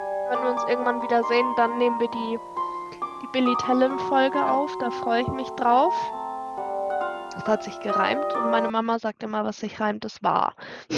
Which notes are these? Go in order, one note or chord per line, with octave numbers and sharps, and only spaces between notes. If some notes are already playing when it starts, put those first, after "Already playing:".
Already playing: G3 G#5
A#3 D6
D6
A#3
B5
D#4 C6
C#6
C6
A#3 A#5
F3 B5
F3 C6
C#4 D6
F#3 D#6
D6
C#6
D6
F#3 C#6
F#3 C6
C4
A3
A3 A#5
A5
C4
G3 F#5
F#5
F4 F5
F4 E5
G3 D#5
A#3 D5